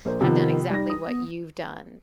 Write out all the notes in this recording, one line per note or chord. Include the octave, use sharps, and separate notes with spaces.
A#1 A#4 C5
C3 D#3 F3 B3
G3 D#4 A#6
D#6
B3